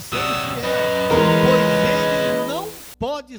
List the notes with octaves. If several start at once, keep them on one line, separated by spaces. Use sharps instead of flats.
C3 F#3 F#4 D5 D#6 E6
F#2 B4 D#5
E2 G#3 C#4 F4 A#4